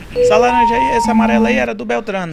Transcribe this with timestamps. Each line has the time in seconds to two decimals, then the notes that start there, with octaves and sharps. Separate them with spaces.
0.16 B4
0.49 A#5
0.76 A#5
1.05 A3